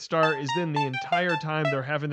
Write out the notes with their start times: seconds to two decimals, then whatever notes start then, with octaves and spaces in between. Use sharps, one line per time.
0.23 A5
0.49 A#5
0.76 A5
0.93 G5
1.12 F5
1.29 A5
1.65 E5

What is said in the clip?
start, is then the entire time they're having